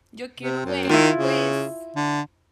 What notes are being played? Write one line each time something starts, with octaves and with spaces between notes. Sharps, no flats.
C3
F#2
D#3 E4 F4
C#3
D3